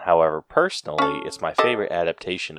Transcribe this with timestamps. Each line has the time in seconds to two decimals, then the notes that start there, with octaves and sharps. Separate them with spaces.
0.98 C#4 A4
1.58 G4 A4 D#5